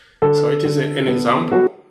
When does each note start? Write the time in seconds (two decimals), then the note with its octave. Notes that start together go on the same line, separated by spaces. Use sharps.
0.22 D3 A4
0.65 D3
1.08 B3
1.51 B3 F#4